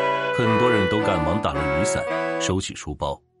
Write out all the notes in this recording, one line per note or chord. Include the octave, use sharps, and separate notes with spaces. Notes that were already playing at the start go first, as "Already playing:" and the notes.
Already playing: C#3 G3 C#4 E4 B4
A2 E3 A3
E3 B3 D4
C#3 F#3 C#4 E4 C#5
E3 B3 E4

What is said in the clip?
很多人都赶忙打了雨伞，收起书包，